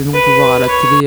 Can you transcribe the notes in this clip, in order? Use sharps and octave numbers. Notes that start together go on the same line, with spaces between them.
B4
C#5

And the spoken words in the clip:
nous on peut voir à la télé